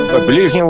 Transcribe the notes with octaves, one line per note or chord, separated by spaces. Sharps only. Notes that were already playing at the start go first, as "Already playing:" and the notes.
Already playing: D3 D4 B4
E3 E4